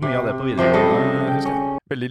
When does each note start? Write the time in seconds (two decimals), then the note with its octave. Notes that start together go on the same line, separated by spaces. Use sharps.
0.02 C3
0.58 C3 F3 C5 D#5
0.73 C#3 G3 A4 D#5
1.27 G5
1.45 C#4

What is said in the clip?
mye av det på videregående, husker jeg. Veldig